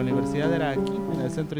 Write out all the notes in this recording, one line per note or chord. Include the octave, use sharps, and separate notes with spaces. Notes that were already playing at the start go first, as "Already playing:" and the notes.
Already playing: G3
C#3
C#3
G3
E3